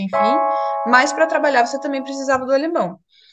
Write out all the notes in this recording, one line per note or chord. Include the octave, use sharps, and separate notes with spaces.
C#5 E5 G#5 C6 C#6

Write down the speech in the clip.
enfim, mas para trabalhar você também precisava do alemão.